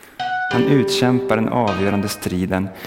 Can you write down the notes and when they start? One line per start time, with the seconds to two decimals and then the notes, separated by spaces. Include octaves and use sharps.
0.19 F#5
0.51 G3
1.67 D#4